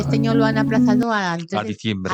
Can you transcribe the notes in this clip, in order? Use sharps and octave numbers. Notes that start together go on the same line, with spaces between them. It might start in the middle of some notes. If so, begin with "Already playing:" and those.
Already playing: E2 C#3
C#4
C#4
C#4
A3
B3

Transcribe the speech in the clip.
este año lo han aplazado al 3 a de, diciembre.